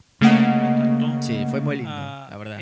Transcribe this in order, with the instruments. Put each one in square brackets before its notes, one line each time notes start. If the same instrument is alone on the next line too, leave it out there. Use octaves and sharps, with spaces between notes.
[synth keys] C#3 A3 A#3 D#5 F#5